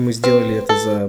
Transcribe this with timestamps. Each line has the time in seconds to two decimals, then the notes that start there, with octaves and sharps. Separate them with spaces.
0.24 C4 B4
0.69 A4